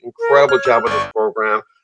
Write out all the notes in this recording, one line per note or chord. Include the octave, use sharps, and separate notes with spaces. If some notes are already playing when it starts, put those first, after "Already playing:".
A#4
C#5 F6
E6
G1 D5 C#6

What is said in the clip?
Incredible job with this program.